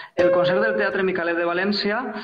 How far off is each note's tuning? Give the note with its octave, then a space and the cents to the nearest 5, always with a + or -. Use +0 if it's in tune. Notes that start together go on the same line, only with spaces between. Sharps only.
C5 +45